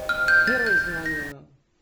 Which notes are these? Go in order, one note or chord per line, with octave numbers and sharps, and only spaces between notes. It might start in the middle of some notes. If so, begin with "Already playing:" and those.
Already playing: C5 D#5 G5
F6
G6
A6
G6
A#6